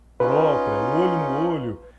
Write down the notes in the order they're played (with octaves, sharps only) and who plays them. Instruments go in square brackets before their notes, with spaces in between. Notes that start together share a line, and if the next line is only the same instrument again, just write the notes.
[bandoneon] C#4 D#4 F4 [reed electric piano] B4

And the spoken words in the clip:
própria, o olho no olho,